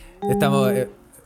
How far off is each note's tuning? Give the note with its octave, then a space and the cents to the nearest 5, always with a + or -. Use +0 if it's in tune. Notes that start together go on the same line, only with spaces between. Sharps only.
G3 +35 G#4 -35 G5 +40